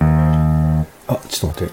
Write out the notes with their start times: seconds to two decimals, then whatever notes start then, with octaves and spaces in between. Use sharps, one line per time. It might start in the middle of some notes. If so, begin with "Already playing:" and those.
0.01 D#2